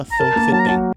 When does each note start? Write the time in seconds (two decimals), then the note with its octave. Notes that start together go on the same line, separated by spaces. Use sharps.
0.12 A#5
0.19 A#4 A5
0.36 A#3
0.52 F#3 A5
0.60 A#5
0.67 F#4 A5